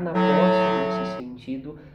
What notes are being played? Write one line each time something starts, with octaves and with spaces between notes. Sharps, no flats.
A2 F#3